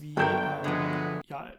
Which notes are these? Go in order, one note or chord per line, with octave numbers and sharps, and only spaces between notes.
G1 F#3 A4 A#4 G5 G6
D3 F3 F#3 G#3 B3